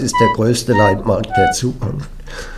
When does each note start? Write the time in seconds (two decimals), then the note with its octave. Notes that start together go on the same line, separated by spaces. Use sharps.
0.14 B5
0.73 A#5
1.32 F#5